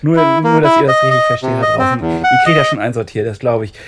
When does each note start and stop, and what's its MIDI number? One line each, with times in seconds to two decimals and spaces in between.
0.17 0.39 64
0.44 0.58 58
0.64 0.80 64
0.88 1.10 75
1.11 1.34 75
1.43 1.62 48
1.62 1.75 75
1.79 1.94 60
2.01 2.22 40
2.24 2.43 78
2.46 2.72 75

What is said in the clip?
Nur, nur, dass ihr das richtig versteht da draußen. Ihr kriegt ja schon einsortiert, das glaube ich.